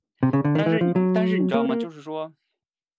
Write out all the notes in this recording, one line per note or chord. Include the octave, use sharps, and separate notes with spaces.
C3
C#3
D3
D#3
E3
F3
F#3
A#3
A#3